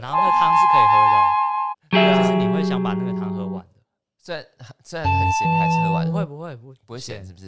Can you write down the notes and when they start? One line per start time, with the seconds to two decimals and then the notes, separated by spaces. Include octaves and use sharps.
0.10 G#5 A5 C6
1.93 F#3 G4 G#4 E5
5.04 F#2 A5
5.45 E3